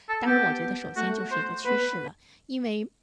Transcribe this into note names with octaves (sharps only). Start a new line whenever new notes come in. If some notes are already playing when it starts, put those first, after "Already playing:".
A4
B3 G4
A3 F#4
C5
B3 B4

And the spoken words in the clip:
当然，我觉得首先就是一个趋势了，因为